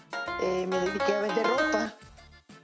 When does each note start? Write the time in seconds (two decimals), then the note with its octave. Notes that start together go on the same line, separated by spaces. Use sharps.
0.13 C#3 A#3 A#4
0.27 F4
0.72 C#4
0.86 D#4
1.00 C#4
1.29 C#3 G#3 D#4
1.44 F4
1.58 D#4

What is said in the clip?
eh, me dediqué a vender ropa,